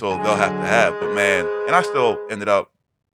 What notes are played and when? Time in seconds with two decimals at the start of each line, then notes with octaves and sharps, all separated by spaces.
0.11 D3 F#3 G#3 G#5
1.02 G#4 B4 C5